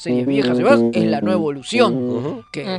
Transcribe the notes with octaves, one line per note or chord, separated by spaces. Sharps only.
B2
C#3
B2
A#2
A2
G#2
A#2
C3
B2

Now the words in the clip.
series viejas y demás es la no evolución. Que